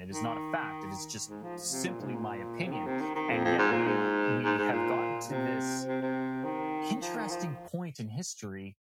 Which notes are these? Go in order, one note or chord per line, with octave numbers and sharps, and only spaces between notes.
D#3
G#2
F3
C3
A#2
G#2
A#2
C3
D#3
C3
D#3
D#3
F2
F2
G#2
A#2
G#2
G#2
G#2
A#2
C3
C3
C3
D#3
F3
D#3
F3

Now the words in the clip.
It is not a fact. It is just simply my opinion. And yet we, we have gotten to this interesting point in history